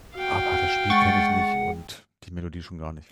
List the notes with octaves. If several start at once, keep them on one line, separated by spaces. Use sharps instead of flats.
F#4 F5 G5
G#3 F#5 C#6 A6